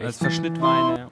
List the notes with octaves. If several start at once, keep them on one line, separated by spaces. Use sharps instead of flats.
E3 A6
E4 C6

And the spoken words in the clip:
Als Verschnittweine.